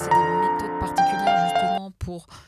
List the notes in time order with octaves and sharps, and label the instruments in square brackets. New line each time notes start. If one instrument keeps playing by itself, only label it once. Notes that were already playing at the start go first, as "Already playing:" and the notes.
Already playing: [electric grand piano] F2 D3 F3
A#5
G5
F5
F5